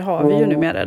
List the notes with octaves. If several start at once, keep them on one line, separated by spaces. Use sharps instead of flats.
D3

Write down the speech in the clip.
har vi ju numera